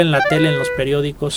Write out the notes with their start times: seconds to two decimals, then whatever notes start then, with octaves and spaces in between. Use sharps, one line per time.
0.14 C#5
0.19 G5
0.25 D5
0.30 F5
0.35 B4